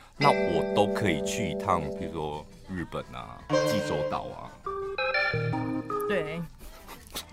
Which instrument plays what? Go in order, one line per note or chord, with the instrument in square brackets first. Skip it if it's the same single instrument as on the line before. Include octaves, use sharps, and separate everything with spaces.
[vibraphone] G3 A3 G4 B4 D5 E5
[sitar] D3 C5
[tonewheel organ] G4
C5 G#5 E6
D5 G5 F6 A6
A#2 D#3
C4 D#4
G#4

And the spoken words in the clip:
那我都可以去一趟，比如说日本啊、济州岛啊。对，